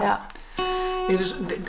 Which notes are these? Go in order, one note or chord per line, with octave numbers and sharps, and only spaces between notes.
F#4